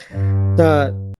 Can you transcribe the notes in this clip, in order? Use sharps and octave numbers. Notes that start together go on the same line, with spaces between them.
G2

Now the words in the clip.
那